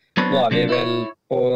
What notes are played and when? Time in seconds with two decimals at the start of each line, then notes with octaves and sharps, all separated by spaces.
0.17 F#3 B3 C4 D4 B4 C#5
0.51 C3 F#3 D4
0.69 E4 C#5